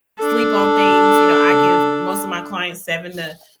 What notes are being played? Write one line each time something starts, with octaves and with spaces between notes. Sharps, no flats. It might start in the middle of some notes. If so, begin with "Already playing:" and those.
D4 A4